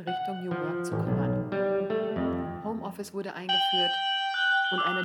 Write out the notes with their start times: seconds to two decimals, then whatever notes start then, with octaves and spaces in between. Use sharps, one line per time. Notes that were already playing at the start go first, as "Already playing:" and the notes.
0.07 F#5
0.51 F3
0.92 A1
1.07 B1
1.52 G3
1.90 A3
2.16 F2
3.49 G5 F#7
4.34 F#6
4.65 G7
4.78 D6 E6